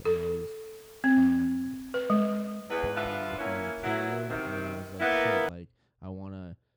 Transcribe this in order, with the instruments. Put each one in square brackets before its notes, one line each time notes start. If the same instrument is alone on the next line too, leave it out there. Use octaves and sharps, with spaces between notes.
[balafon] A4
C4
B4
G#3
[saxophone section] E2 B4
D3 F3 F4 B4 E5 F#5
A#3 C#4 E4
F#3 B3 E4
C3 D#3
A#3 B3 E4